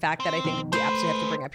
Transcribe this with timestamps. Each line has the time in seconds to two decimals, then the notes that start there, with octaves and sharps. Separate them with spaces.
0.20 C4
0.45 F2 B2 D#3
0.73 G#3 A3 B4 C5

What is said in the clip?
fact that I think we absolutely have to bring up